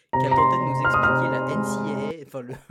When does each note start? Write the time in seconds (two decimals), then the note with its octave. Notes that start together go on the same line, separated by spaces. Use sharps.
0.13 C3 A#5
0.31 A#5
0.37 C6
0.61 C3
0.85 F6
0.94 D#6
1.03 C3 F6
1.54 G#3